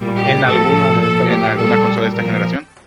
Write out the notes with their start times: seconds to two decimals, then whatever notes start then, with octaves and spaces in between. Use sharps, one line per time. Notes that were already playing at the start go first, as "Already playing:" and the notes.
Already playing: A#2 G3
0.17 G4
0.44 A2 F3 A4
1.01 A#2 F3 A4
1.29 G4
1.57 A#2 G3 A4
2.13 A#2 F3 A#4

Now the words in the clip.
consola. En alguna de estas. en alguna consola de esta generación.